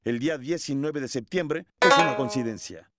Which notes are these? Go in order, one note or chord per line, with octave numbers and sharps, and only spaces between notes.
B3
C#4
G#3